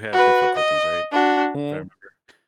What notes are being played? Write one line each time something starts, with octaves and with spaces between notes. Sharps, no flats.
F#4 B4
D#5
D4 F#4